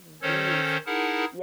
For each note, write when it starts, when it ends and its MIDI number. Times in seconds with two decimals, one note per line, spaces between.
0.22 0.77 51
0.22 0.77 61
0.22 0.77 69
0.22 0.77 72
0.22 0.77 73
0.86 1.25 63
0.86 1.25 64
0.86 1.25 68
0.86 1.25 70
0.86 1.25 78
0.86 1.25 81